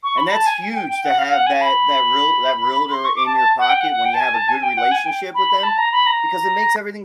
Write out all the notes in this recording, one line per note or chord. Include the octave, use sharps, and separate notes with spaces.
C#6
B5
A5
G#5
G#5
G5
G5
F#5
F5
F#5
G#5
B5
B5
B5
C6
C#6
D6
A5
A5
F#5
G5
F#5
F#5
G5
A5
G#5
A5
G#5
G5
F#5
G#5
G5
B5
B5
A5
A#5
B5
A#5